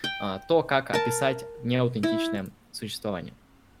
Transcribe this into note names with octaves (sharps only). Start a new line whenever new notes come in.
G5
A#4 A5
E4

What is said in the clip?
а, то, как описать неаутентичное существование.